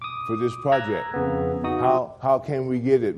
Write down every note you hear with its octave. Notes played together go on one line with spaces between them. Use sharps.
D6 D#6
A#5 E6 F#6 G#6 A#6
F2 C#3 B3
D#4 F#4 D#6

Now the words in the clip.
for this project. How how can we get it?